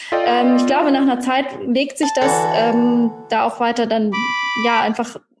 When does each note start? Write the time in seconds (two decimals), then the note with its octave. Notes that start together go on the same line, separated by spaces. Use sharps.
0.12 F4 A4 D5 D#5 G5
2.03 A5
2.22 D3 E3 F#4 A4
4.13 B5 D6